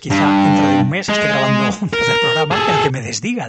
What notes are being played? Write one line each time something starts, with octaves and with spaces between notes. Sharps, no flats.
G2
G#3
A#4
G#4 A4